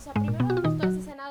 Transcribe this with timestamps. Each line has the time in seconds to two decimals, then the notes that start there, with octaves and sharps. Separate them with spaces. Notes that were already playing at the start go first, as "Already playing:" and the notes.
0.16 G#2 G#3
0.28 A#2
0.40 B2 B3
0.50 F#4
0.57 F4
0.64 A#2 D#3 D#4
0.83 F#3 F#4